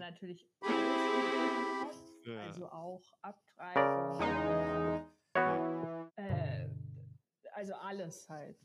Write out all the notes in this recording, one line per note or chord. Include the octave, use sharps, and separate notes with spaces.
C4 E4 G4 G#4 B5
C#3 A#4 D5
E2 G#3 D#4
E3 B3 F#4 C#5
G2 B2 D3